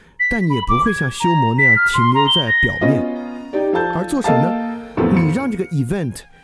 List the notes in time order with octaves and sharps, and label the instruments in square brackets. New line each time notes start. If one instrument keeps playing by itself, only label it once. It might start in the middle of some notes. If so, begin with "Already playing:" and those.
[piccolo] B6
B5
D6
G#6
A#5
B6
F6
C6
A#5
G7
A#6
[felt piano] B3 C#4 F4 D#5
D#4 G4 D5
F3 A4 A5 G6
A#3 A4 D#5 F5 A5
A1 F2 B3 F4 A4 A#4
C#7